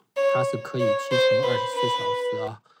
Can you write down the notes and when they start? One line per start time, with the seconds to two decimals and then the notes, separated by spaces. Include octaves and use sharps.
0.16 C#5
0.80 C#5
1.11 C5
1.43 B4
1.75 B4